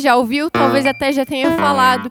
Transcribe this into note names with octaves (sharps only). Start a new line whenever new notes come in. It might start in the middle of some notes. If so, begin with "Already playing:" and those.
A#2
D7
E4
G2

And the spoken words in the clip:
já ouviu, talvez até já tenha falado,